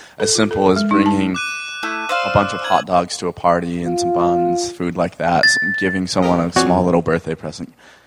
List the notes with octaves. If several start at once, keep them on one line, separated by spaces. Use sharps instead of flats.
A4
F4
A4
G#3
D#4
A5
D6 F#6 D#7
A3 E4
C5 D5 F5 E6
G#6 F#7
F4
A6
G4 A#4 D#5
F2 B2 C4 F#4 C#5 D5 G#5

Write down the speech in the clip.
as simple as bringing a bunch of hot dogs to a party and some buns, food like that, giving someone a small little birthday present.